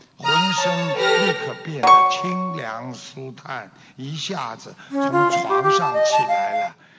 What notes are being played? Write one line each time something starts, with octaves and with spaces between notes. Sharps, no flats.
A#5 D#6 F6
C#5 A5
G4 A4 B4 F6 A#6
F#3 C#6
C#4
F4
F5
G4
G4
A5
D#5
A5
F5
F5